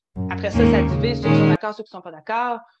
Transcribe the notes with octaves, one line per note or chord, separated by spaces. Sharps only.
F#2
D#2 G#2 D#3 A#3 C#4
C#3
A#2 D#3 G#3 C#4